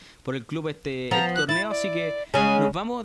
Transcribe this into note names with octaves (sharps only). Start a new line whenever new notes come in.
F3 B3 A#5
F#6
E4 A6
D5
C#3 G#3 G#5